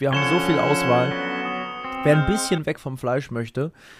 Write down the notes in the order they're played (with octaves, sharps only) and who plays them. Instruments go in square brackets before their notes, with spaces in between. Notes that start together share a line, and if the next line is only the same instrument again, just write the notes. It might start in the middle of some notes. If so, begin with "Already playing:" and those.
[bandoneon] D3 C#4 F#6 [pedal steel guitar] F3 C#5 [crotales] C#7 E7 G7
[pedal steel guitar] F#3 B3 F#4
[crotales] D#6
[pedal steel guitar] C4
[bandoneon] G#3 [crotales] F6 G6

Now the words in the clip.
Wir haben so viel Auswahl. Wer ein bisschen weg vom Fleisch möchte,